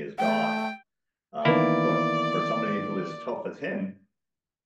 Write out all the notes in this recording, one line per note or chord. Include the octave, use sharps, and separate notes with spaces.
A3 G5
D#3 E3 A#3 B3 E4 D5